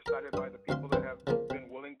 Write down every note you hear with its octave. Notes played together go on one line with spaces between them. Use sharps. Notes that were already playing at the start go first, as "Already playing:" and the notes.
A#4 A#5
G2 D#6
D2 C3 F5 C6
G2 C3 C#4 E4 C5
C#3 F3 A#3
C3